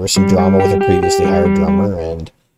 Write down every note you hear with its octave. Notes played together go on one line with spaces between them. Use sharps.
G3
G3
G4
G4
G4
G3
G3
G3